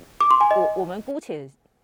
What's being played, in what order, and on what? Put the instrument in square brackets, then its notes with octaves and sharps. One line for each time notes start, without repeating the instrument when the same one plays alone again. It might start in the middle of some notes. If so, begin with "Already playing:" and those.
[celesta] D6
C6
G#5
D#5